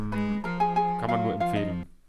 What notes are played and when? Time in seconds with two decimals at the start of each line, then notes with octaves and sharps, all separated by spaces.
0.12 G#3 B4 B5
0.44 F3 A#4 A#5
0.60 G#4 G#5
0.76 G#4 G#5
1.08 F#3 F4 F5
1.40 F3 F4 F5
1.56 D#4 D#5